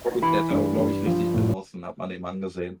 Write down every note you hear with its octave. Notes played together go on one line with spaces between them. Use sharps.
E3 B5
G2
G2
F3
A2